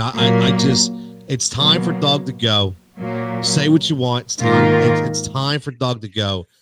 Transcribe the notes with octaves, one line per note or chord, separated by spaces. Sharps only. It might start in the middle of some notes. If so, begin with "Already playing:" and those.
A#2 F#3 A#3
B2 F#3 A#3
A#2 F#3 A#3
G#2 D#3 A#3 F4 A#4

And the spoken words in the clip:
I, I, I just. It's time for Doug to go. Say what you want. It's time. It's, it's time for Doug to go.